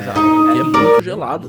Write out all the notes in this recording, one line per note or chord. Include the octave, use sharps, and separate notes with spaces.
D#4
A#4 D5